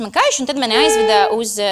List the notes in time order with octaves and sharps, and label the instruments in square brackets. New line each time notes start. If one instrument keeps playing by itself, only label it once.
[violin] A4 G#5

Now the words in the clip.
man kaiš, un tad mani aizveda uz